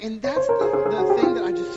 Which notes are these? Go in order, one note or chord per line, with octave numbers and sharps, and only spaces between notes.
C#5
C5
A#4
G#4
G#4
G#4
F#4
G4
F4